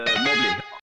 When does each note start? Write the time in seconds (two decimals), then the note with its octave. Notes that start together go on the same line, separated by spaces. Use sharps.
0.07 D#5
0.16 F#5
0.25 G#4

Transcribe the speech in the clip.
Mobley,